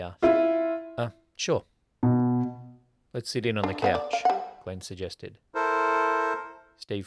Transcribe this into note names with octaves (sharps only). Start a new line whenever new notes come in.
E4 F4
B2
D4
B3 F5 F#5
D5
F5
G3 F#5
E4 A4 A#4 C5